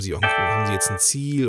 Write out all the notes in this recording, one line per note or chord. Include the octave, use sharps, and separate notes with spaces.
A4 D5 E5 G5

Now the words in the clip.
sie, auch, haben sie jetzt ein Ziel